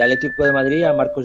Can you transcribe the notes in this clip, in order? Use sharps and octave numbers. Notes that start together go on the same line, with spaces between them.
A6
G#6
D5